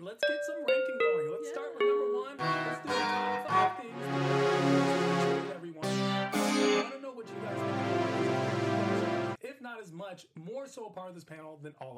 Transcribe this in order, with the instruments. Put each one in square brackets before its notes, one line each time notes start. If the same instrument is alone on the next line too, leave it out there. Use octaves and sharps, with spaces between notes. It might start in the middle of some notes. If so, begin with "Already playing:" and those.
[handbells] D5
C5
A#4
G#4
[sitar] B2 D#3 E4
G2 B3 A#4
A2 F#3 G#3
[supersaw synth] C#3 F3 C#4 F#4 G#4
[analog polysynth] C3 G3 G4 D5
G#3 C4 D4 G#4 D6 C#7
[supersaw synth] A2 C3 G3 E4 F4 G4